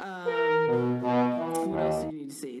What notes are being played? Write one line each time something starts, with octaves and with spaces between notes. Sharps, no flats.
A#4
B2
B2
E3
D#2